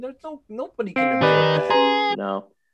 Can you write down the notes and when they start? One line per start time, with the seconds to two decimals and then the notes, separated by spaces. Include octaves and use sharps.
0.96 C4 F5 C7 D7
1.21 D#3 D#4 G4 B4 D5 G#5
1.70 C#4 G#4 B4 A#5 C6